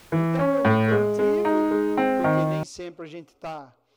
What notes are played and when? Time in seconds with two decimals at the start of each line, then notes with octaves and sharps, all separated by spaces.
0.12 E3
0.39 C#4
0.65 A2
0.91 G#3
1.19 G#3
1.45 D#4
1.71 G#3
1.97 C4
2.24 D#3